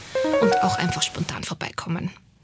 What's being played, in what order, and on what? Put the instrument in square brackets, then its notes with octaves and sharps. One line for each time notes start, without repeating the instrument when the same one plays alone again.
[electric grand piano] C5
D#4
C#5
A#4
F#5